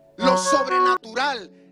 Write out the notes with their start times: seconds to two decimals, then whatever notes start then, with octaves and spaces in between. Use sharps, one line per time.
0.21 F#3
0.45 C#5
0.69 F#4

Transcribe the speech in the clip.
lo sobrenatural,